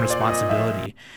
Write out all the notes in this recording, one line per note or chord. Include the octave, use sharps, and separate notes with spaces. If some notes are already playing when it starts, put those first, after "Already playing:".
Already playing: A#2 C5
D5
A#2
D#5
F3 E5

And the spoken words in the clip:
responsibility.